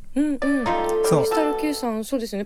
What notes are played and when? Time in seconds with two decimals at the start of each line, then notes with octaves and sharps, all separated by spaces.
0.42 D5
0.66 A3 C#4 D#4 F4 G4
1.04 G3
1.31 B2 A4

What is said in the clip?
うん。うん。クそう。リスタル K さんそうですね。